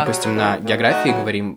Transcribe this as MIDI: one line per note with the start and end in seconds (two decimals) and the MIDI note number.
0.05 0.21 54
0.05 0.21 55
0.24 0.32 54
0.24 0.32 71
0.36 0.54 41
0.36 0.54 51
0.36 0.54 52
0.36 0.54 57
0.65 0.90 46
0.91 1.07 57
0.91 1.07 63
0.91 1.07 66
1.07 1.23 49
1.07 1.23 52
1.07 1.23 54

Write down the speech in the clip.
допустим, на географии говорим